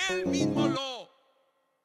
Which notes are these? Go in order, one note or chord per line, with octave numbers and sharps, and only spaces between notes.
F#3
F#2 F3
G#2 C#3
A2 C#3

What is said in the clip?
Él mismo lo...